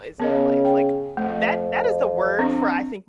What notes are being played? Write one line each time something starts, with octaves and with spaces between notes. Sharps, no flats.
C#3 B3 A#4 D#5
G5
F2 A3
C4 D4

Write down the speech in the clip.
is in your life. Like that that is the word for I think